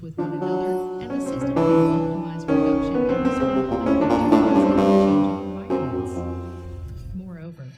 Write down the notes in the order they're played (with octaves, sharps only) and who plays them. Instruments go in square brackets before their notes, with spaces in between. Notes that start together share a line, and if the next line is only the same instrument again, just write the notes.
[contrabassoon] F3 [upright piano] D4
[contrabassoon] F#3
[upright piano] C#4
C4
C#4
[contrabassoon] E3 [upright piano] D4
[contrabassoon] D#3 [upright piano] C#4
[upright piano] B3
C4
C4
[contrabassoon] C#3 [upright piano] C4
[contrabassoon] C3
A#2
[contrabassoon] A2 [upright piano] C#4
[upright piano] D4
[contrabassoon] A#2
[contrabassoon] A2 [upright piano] D4
[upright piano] C#4
[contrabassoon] G2
[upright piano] C4
[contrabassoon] G2
[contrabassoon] F#2 [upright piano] C4
[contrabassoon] F#2
F2